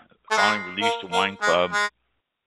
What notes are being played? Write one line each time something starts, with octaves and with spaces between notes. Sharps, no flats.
A3
G#3
A#3
A#3
G#3
G#3